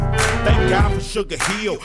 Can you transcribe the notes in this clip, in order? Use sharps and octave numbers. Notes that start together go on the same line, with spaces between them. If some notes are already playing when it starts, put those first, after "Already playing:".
Already playing: E1 D2 D3 G3
A3
E1
A#3
D3
A3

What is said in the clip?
Thank God for Sugar Hill.